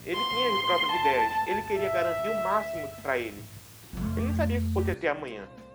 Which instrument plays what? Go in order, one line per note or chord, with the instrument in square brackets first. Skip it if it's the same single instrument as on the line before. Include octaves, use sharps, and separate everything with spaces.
[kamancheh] C6
A5
E5
[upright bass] F2 A3